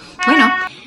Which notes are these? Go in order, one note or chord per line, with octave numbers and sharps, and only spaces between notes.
F#4